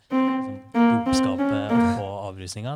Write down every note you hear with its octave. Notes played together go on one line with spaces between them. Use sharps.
C4
A#3
C4
C#4
A#3